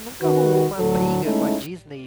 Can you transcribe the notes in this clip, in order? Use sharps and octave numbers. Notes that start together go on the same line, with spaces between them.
D#3 F#4 B4
D2 A2 D3 F#3 A4
G#3 A3 C#4 D#4 E4 A4